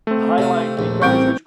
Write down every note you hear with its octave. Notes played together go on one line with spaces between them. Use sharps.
A3 C4
C3 F5
A#1 D#2
A1 G3 C4 A#4 C#6 G6 D7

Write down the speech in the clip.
highlighty, KSV